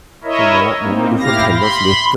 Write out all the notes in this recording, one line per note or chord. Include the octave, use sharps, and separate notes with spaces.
E4 A#4 C#5 D#5 E5
A#3 C4 D#4
A2 E4 G4 F5 A#6
B5 C6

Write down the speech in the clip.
Så nå, nå må du fortelle oss litt.